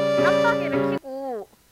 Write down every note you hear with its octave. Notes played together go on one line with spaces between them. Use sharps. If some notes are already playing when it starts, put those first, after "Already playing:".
Already playing: C#3 G3 C#4 D5
C#3 G3 C#4
C#3 G3 C#4